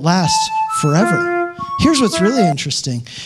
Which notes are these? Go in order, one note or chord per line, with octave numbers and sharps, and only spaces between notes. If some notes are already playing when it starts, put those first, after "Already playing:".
A5
E6
F4
C#6
E4
F5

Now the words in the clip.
lasts forever? Here's what's really interesting.